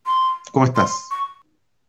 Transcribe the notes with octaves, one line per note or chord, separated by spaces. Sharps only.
C6
C6
C#6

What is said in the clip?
¿cómo estás?